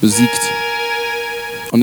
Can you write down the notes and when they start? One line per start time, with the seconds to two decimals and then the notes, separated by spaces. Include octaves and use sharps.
0.10 A#4 G#5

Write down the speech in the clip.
besiegt. Und